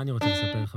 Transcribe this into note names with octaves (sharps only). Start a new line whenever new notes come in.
D4